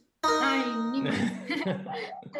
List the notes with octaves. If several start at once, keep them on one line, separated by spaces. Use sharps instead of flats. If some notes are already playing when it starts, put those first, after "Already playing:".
D#4 A#4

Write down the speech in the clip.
Nein, niemand. nicht